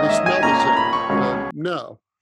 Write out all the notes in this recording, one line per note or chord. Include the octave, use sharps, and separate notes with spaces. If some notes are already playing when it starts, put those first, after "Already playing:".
Already playing: G#2 D#3 A#3 C#4 D#5
E5
G#5
A#2 A#3 C#4 A#5
A#5
B5
C#6
C#2 B2 G#3 C#4